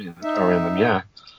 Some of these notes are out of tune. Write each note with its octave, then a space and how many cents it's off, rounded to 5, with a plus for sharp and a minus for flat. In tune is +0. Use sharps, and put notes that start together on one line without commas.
D#4 +0 E5 +0